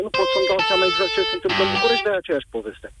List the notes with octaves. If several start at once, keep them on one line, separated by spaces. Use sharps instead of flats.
C5
A4
G2
G4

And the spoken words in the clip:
Nu pot să-mi dau seama exact ce se întâmplă în București, de aceeași poveste.